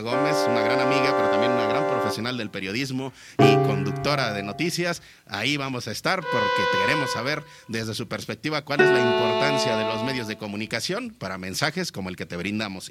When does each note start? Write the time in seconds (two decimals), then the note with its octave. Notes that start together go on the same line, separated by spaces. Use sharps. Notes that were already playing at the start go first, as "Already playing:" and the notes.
0.11 D4 G4 C5 D5 F5
3.39 C#3 G4
6.25 B4 C5
8.79 A3 F#4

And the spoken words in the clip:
Gómez, una gran amiga, pero también una gran profesional del periodismo y conductora de noticias. Ahí vamos a estar porque queremos saber desde su perspectiva cuál es la importancia de los medios de comunicación para mensajes como el que te brindamos.